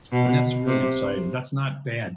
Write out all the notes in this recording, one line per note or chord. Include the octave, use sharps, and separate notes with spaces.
B2
C3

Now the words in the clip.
And that's really exciting. That's not bad.